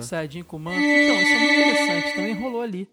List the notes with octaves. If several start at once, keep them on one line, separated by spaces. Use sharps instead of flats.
D4 B6 C#7